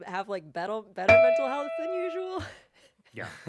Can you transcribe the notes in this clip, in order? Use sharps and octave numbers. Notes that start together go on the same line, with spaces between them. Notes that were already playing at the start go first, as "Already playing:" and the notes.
E5 D7